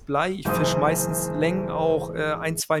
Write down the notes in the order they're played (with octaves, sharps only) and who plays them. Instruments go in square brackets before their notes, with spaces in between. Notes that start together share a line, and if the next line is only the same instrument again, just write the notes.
[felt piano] F#1 C5 D#6 [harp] G#2 E3 G6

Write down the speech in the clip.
Blei. Ich fische meistens Längen auch äh, ein, zwei